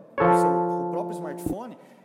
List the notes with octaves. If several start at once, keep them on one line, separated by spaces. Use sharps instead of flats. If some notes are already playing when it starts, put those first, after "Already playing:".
F3 A4 B4 C#5